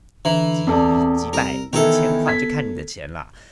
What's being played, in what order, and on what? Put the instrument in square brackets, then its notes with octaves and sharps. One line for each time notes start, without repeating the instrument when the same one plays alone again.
[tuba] D3 [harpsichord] E3 [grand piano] A#5
[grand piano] E2 A4 D5 [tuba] C4
[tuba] C2 [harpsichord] A#4
[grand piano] D#3 E3 E4 [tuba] B3 [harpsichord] A4 A#4
[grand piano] G#6 B6